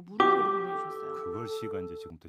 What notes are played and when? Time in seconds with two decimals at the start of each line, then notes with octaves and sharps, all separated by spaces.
0.20 G4 D6
0.71 A4